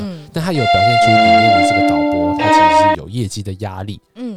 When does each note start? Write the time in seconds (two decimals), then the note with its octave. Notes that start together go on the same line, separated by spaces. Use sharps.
0.59 F5
1.00 A2
1.46 D4
2.40 D#4